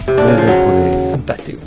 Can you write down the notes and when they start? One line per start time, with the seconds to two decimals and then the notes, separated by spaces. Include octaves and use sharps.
0.08 C3
0.18 D4
0.28 C#3
0.38 F3
0.48 F#3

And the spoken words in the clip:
muy bien por, eh, Fantástico.